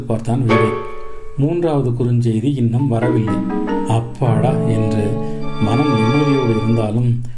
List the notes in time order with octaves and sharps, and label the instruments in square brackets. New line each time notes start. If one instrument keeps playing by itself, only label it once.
[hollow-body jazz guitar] F#4 G#4 A4 C#5 D5
[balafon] A5
D#4 E4 A4
F#3 G3 C4 D#4
A#3 D#4 G#4
G3 C#4 D4 A#4 A#5
[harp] D3 A3 [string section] E3
[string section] C#4
C#4 A4 D6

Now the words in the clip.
பார்த்தான் விவேக். மூன்றாவது குறுஞ்செய்தி இன்னும் வரவில்லை. அப்பாடா என்று மனம் நிம்மதியோடு இருந்தாலும்